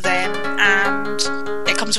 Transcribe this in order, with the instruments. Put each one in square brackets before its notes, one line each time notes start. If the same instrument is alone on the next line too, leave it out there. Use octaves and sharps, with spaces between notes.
[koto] C#4 C#5
C#5
G#3 D5
D5
C#4 E5
G#3
C#4
G#3
C#4
G#3
C#4 D5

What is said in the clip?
them, and it comes